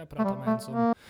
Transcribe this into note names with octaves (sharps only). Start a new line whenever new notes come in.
A3
G3
A3
A#3